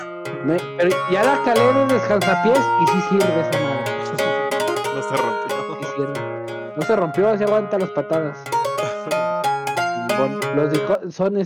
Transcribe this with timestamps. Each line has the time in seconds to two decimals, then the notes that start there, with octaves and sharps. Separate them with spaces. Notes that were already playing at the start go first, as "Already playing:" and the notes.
Already playing: F3 D#5
0.25 C#3
0.58 G#3
0.90 C#3 C#5
1.23 G#3 A#4
1.56 A#2 C#5
1.89 A#2
2.21 F3 F5
2.55 A#2 A#4
2.87 F3 G#4
3.20 A#2 D#4
3.52 A#2 C#4
3.86 G#3
4.18 G#3 C#4
4.51 G#3 C#4
4.60 D#4
4.68 F4
4.76 G#4
4.84 G#3 A#4
5.17 G#3 A#4
5.49 G#3 C#5
5.82 G#3
6.15 A#2
6.48 G#3
6.81 C#3 F5
7.14 C#3
7.47 G#3
7.80 G#3
8.13 C#3
8.46 C#3
8.52 A#4
8.65 C#5
8.78 G#3 D#5
9.11 F3 D#5
9.44 C#3 G#5
9.67 G#5
9.77 F3 F5
10.09 G#3 D#5
10.42 C#3
10.74 G#3